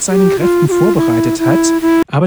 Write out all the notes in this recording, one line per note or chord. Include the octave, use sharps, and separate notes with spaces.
G4
F4
G4
F4
E4
E4
E4